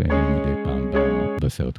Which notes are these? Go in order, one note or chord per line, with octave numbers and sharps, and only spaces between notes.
G#3 C#4 G#4 C#5
G#3 C#4 G#4 C#5